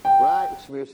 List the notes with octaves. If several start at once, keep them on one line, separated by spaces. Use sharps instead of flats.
G5